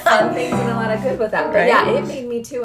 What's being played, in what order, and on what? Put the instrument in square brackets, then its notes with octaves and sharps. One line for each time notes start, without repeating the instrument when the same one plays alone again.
[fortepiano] B2 D#3 F4 E5 F5 E6
C2 G3
D4 D#4 A4 A#4
C#2 F#3 G#4 A4 B5